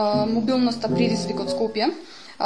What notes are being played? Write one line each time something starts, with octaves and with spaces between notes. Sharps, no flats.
F#1
E2 C3 F3
C#5